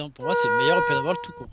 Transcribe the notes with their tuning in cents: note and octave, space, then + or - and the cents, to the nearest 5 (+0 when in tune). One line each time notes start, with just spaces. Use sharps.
A#4 +45